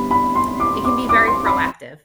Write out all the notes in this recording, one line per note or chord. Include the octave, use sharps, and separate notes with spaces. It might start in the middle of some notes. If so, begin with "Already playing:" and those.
Already playing: D3 G3 B3 B5
B5
C6
D6
D6
D6
C6
B5